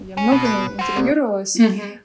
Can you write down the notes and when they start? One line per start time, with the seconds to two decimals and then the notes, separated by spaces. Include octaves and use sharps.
0.17 C#4
0.32 B2
0.45 B4
0.79 F#4 C5
0.97 C2